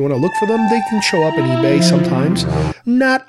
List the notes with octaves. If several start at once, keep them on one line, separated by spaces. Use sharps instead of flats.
A5
G5
A#5
E4
F3
C3
D#2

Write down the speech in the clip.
want to look for them, they can show up on eBay sometimes. Not